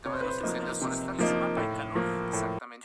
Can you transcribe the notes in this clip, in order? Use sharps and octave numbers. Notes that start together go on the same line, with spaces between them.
C3 C#5
C5
B4
C5
F3 A#3 D#4
C3
F3 A#3 D#4
A2
F3 A#3
A2